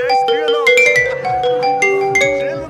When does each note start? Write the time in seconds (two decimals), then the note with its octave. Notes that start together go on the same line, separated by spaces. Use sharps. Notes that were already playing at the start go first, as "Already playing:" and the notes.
Already playing: B4
0.10 G5
0.28 A#4
0.48 A#4
0.67 B4 C7
0.77 D7
0.86 D5 C7
0.96 B6
1.06 C5
1.25 F#5
1.43 B4
1.63 G5
1.82 G4 C7
2.01 G5
2.15 C7
2.21 C#5 C#7
2.40 C#5